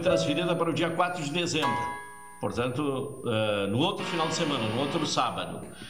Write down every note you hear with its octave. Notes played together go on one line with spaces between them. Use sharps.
E3 C#5 E5
G#4 B5 C#6
F#3 A#3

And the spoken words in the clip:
transferida para o dia 4 de dezembro. Portanto, uh, no outro final de semana, no outro sábado.